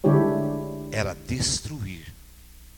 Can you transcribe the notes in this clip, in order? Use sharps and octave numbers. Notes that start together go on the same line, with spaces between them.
D3 G#3 D4 E4 G4 C#5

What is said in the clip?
era destruir